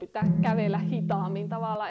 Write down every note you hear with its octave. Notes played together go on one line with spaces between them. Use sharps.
E3 F3 G3 G#3